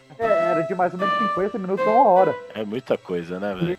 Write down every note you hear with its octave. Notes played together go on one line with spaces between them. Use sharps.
E5
D5
C5
B4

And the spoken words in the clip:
É, era de mais ou menos 50 minutos a uma hora. É muita coisa, né, velho?